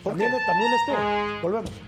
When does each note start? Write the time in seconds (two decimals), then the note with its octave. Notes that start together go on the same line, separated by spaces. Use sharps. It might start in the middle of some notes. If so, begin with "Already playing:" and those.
0.21 A5
0.60 A#5
0.91 G#3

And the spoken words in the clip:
También, también este. Volvemos.